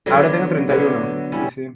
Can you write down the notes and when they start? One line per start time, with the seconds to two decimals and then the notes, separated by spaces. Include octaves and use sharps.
0.06 D3 F#3 B3
0.69 D3 F#3 B3
1.32 G3 C#4 E4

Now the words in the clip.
Ahora tengo 31, sí, sí.